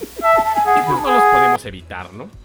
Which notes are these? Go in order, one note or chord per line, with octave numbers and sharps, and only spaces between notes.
E5 A5
A5
A5
G#5
G#4 F#5
B5
A5
G#4 F#5